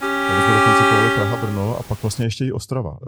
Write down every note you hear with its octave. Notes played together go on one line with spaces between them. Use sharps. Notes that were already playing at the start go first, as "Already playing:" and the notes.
C#4 G4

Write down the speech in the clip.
Tak my jsme to koncipovali Praha, Brno a pak vlastně ještě i Ostrava.